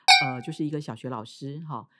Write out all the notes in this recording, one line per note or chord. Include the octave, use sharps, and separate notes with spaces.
F#5 G5